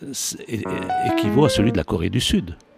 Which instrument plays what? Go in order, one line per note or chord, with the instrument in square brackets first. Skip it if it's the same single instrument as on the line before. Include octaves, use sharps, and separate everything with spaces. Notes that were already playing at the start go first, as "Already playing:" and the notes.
[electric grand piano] F#2
F#5
E4
G#3
C5
A#3